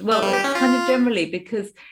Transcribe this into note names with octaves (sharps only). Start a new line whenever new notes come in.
A3
G3
G4
C#4
F4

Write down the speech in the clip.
Well, uh, kind of generally because